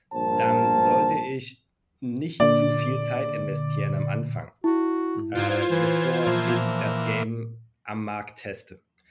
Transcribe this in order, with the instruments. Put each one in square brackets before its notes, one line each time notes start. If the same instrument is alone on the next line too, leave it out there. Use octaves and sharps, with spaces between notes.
[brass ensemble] A#1 G2 A#3 C5 A5
[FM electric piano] A#2 D3 [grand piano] D5
[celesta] E4 [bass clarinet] F#4
[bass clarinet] G#2 [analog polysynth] F4 C5 G#6
[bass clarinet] E3
[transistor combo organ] A#2 E3 [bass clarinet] F3